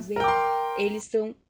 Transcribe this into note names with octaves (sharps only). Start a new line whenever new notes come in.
A#4 G5 C6 D6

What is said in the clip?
Z, eles são